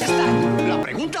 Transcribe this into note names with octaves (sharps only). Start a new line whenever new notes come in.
F#5
F3 G#4 G#5
A#2
A#2
D#4